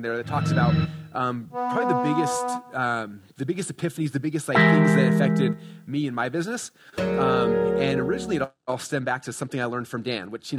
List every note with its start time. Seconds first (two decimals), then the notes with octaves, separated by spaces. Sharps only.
0.18 F2 A2 D#3 E6
1.53 B3
4.55 E3 G#3 G4 A#4 E5
6.98 D2 F#3 G#4 A#4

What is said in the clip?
there that talks about um, probably the biggest, um, the biggest epiphanies, the biggest like things that affected me and my business. Um, and originally, it all stemmed back to something I learned from Dan, which you